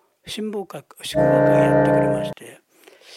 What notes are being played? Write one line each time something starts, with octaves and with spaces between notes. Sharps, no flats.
C2 C#3 E3 D4 C5 D#5